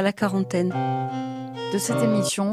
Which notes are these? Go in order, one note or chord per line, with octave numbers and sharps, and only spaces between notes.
B2
C3 F5 G5
C4
A#4
C3 D#3 D5 F5 C#6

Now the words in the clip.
la quarantaine. De cette émission,